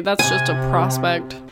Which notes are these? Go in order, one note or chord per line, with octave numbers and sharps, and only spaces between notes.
C3 G#5